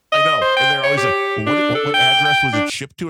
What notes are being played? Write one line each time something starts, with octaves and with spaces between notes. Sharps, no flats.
D#5
C5
G5
C#5
G4
D4
A4
G5
G5
D4